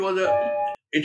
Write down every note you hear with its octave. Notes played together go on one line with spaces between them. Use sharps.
D5 G#5